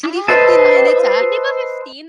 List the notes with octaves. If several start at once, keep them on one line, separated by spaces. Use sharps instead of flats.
B4 C5 D#5 E5 A5